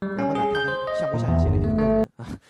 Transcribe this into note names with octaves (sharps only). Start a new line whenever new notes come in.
G3
C#4
G#4
G6
C5
D#5
A#2
E2
G1
A3
A3